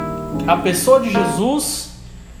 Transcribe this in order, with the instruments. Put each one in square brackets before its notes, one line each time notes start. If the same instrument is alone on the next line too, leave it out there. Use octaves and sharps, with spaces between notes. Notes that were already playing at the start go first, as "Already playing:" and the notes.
Already playing: [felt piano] G2 D#3 G3 A#3 [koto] E4
[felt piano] G2 E3 G#3 C#4
[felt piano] F3 G#3 C#4 F4 A4 [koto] A#3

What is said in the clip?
a pessoa de Jesus,